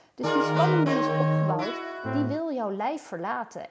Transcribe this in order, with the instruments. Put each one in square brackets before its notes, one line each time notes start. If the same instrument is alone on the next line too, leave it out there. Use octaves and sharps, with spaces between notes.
[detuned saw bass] D#3 [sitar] F4 G#4 D5 [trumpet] A#4
[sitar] A3 B4 C5
[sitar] A#3 C4 D#5 [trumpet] C#5
[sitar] E4 F#4
[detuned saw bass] A2 [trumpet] C4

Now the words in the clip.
Dus die spanning die is opgebouwd, die wil jouw lijf verlaten.